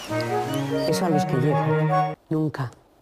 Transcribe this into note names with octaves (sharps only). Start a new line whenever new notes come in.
A#2 D#4
G#4 F#5
C#3 D#4
A#4 D#5
F#3 A#4
C#5 F#5
D#3 F#4
C#5 G#5 C#6
A#4
C#5 F#5 C#6